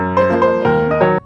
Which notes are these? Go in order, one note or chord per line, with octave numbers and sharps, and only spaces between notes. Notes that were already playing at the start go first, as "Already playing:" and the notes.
Already playing: F#2
C5
F3 A#3
C5
D#2 A#4
D#5
D#3 F#3 C#5